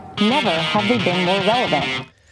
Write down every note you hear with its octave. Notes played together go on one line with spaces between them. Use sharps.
G#3
G3
F3
D#3
A#2
C3
D#3
F3
F3
G3
F3
C3